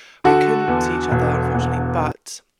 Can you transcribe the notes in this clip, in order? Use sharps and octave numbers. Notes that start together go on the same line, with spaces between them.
D3 F#4 A4
E2
E1
E1